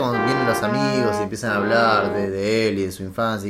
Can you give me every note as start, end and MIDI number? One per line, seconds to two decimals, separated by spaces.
0.13 0.58 35
0.13 0.58 50
0.13 0.58 58
0.13 0.58 65
0.13 0.58 67
0.63 1.22 56
1.47 2.24 46
1.47 2.24 53
1.47 2.24 55
1.47 2.24 56